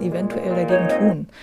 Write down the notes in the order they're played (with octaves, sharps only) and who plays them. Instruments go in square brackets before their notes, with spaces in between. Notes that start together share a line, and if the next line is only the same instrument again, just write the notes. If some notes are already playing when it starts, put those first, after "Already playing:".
Already playing: [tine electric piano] A#2
G#3
A#2
A#2
[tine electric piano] D#4 [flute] C#5
[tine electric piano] C4 [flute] D#5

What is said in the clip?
eventuell dagegen tun.